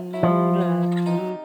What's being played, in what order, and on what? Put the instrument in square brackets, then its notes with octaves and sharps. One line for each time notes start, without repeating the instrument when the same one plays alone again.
[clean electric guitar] F3